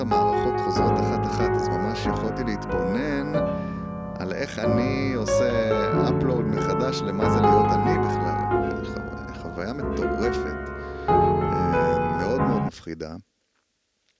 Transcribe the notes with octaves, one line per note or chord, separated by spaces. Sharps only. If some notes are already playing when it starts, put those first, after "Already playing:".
Already playing: A1 G#2 G#3
G#4
F#4
F#4
A1 G#2 F#3 A3 G#4
F#4
G#1 G#2 G#3
B4
F2 C#3 G#3 D5
A1 G#2 F#3 D5
C#5
C#5
A4
F#1 F2 D3 F#3 A3
A4
G#1 G#2 F3 G#3 A4
G#4
G#4
F#4
C#2 B2 A3 F4
C#2 B2 A3
F4
F#4
F1 F2 D3 F#3 A3 G#4
A4
B4
D2 C#3 G#3